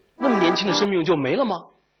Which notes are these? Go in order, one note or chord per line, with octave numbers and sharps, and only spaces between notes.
G#3 B3 E4 G4
E3 G3 A#3 D4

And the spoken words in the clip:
那么年轻的生命就没了吗？